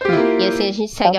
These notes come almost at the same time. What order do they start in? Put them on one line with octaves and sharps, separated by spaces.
C5 G4 F4 E4 A#3